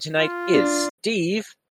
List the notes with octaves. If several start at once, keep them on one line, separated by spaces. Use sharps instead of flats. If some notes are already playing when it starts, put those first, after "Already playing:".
F4
D4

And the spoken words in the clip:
tonight is Steve.